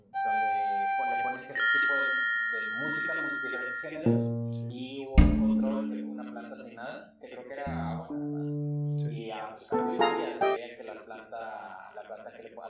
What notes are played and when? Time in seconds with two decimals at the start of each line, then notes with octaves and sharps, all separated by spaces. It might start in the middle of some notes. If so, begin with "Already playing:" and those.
0.15 G5
1.55 F6 A6 A#6
4.06 A#2
5.18 A3 D4
7.66 E2
8.10 D3
9.72 B3 A4
9.99 F4 G#4 A4 F5 A#5
10.41 G4 D#5 E5 G5